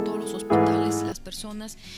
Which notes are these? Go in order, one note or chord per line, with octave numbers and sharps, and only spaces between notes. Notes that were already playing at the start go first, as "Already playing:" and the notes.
Already playing: E3 G#3 B3 A4
G#2 E3 A3 E4 G#4